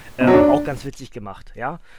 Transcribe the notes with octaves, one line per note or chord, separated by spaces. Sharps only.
B2
F#3
D4